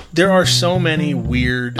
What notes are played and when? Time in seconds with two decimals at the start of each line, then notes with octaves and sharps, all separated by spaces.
0.25 F#3
0.44 B2
0.75 C3
0.97 F3
1.25 D2